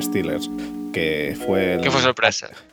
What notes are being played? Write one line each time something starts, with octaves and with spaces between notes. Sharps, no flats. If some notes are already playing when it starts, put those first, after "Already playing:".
Already playing: F#3 A#3 D4 G#4
F4 G#4 B4 D#5 F#5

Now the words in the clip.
Steelers, que fue. El, que fue sorpresa.